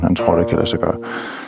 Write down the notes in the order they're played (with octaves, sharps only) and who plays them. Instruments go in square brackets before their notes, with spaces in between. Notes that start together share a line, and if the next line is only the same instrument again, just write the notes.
[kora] A#2